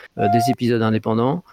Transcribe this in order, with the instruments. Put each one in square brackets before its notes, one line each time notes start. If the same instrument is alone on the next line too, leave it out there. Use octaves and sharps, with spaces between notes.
[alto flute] F5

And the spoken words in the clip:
des épisodes indépendants.